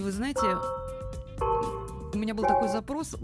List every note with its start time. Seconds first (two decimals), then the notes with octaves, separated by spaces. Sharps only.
0.36 C5 A#5 C#6 E6
1.41 G4 A#4 A5 C6 C#6
2.42 F#4 G4 C#5 G5 G#5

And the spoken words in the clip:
вы знаете, у меня был такой запрос